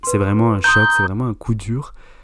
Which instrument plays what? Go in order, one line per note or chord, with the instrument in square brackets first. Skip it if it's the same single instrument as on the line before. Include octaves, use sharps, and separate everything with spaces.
[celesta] B4 C6
[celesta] A#5 C6 D#6 [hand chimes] G6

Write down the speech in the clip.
C'est vraiment un choc, c'est vraiment un coup dur.